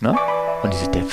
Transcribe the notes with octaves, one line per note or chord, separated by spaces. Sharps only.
E3 D5 G#5 C#6 D6
B5
E5
C#4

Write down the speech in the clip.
ne? Und die sagt, der